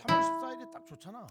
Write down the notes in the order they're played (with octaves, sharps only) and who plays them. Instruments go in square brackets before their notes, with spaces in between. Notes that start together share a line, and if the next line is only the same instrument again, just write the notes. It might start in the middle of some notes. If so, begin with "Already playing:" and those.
[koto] E4